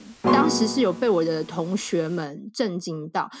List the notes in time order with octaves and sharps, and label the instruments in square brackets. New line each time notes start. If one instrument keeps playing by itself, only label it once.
[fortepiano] A#2 F#3 G#3 B3 C6 C#6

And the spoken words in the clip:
当时是有被我的同学们震惊到。